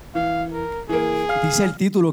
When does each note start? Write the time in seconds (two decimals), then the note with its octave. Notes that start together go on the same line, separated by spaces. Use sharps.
0.15 E3 F5
0.52 A#4
0.89 E3 A#3 G#4
1.29 F5 F6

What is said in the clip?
Dice el título